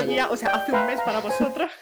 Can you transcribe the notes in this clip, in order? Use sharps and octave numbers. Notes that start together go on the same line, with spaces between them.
F4 G#4
D5 D#5 G5
B4 E5 F5 G5 A#5 C6
F5 A#5
C5 G#5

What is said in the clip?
mayo. día, o sea, hace un mes para vosotras.